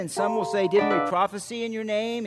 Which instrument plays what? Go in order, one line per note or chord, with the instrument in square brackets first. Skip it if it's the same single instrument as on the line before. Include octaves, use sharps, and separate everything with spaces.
[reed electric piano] G4 A4 [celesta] F5 A#5 C6
[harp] D4 D5 B5 [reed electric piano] G#4 D#5 F#5
[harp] B4 [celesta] F5 E6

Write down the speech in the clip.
And some will say, Didn't we prophesy in your name?